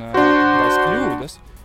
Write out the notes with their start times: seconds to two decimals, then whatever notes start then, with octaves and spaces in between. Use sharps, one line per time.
0.14 D4 F#4 C5